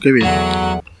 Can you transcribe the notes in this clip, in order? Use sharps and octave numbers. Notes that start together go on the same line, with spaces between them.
E2 F#3 A3 F#5